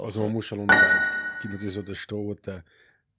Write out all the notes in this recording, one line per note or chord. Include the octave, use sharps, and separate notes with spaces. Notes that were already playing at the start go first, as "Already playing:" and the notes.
F#6 A#6